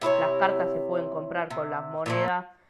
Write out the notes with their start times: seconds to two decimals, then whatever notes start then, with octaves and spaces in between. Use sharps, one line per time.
0.01 C3 E4 G#4 C#5
1.50 C3
2.06 A#2 D3 A3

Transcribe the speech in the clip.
Las cartas se pueden comprar con las monedas